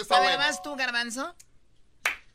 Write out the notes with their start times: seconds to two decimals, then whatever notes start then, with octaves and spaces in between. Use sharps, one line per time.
0.11 C#5 F#5 C6 C#6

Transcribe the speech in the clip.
está A ver, buena. vas tú, Garbanzo.